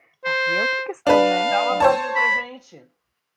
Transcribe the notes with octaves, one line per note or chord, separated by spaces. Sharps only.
C5
D4 B4 F5
C5 C#5 A5
B5